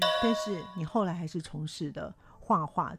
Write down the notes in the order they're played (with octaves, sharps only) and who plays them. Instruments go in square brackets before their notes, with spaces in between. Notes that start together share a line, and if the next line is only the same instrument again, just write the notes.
[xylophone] D#5 F5 B5 C#6 F#6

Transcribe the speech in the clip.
但是你后来还是从事的画画。